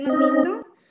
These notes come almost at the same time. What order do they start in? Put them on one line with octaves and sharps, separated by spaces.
C4 D#5 D#4 C#4